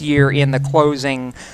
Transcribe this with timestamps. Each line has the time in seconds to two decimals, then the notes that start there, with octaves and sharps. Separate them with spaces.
0.17 C#3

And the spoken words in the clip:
year in the closing